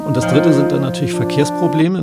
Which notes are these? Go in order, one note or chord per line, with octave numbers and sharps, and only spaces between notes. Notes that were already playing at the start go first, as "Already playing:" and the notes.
Already playing: D#4
F3
D4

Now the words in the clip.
Und das dritte sind dann natürlich Verkehrsprobleme.